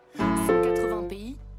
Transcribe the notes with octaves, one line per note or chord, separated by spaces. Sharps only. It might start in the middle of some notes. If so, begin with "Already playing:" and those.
F#2 A2
F3 A4